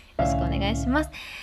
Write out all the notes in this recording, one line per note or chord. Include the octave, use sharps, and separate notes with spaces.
C2 A2 D3 C#4 D5 E5 F5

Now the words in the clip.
ろしくお願いします。